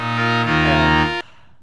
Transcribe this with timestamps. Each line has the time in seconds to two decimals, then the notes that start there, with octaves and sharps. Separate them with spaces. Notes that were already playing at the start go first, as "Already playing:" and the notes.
Already playing: A#2 A#3 D#4
0.16 F4 A#4
0.45 D#2 D#3 A#3 D#4 F4 A#4